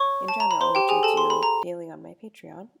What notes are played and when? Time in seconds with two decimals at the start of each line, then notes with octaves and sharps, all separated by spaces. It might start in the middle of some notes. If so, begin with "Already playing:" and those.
Already playing: C#5 C#6
0.28 A5
0.40 A#5
0.51 B5
0.61 C5 C6
0.75 G4 G5
0.89 G#4 G#5
1.03 A4 A5
1.17 C6
1.30 B5
1.43 A#5